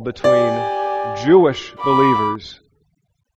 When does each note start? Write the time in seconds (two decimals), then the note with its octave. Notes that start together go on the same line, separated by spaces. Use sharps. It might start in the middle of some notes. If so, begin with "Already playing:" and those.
0.24 G4 D5 G#5
1.81 B5 D6